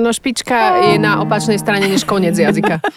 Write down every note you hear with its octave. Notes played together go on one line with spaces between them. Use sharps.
D#3 A3 A#3
G3 G#3